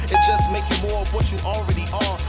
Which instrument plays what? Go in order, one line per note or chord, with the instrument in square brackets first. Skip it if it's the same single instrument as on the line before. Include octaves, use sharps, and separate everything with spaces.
[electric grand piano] G#5